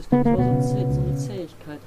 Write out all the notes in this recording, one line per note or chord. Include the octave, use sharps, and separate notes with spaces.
C#3 B3
A#3
D2
B2 B3
C#3
C#3
C#2
C#3